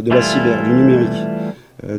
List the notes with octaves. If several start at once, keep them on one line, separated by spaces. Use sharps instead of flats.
E3 G3 A3 E4 F4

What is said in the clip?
de la cyber, du numérique. Euh,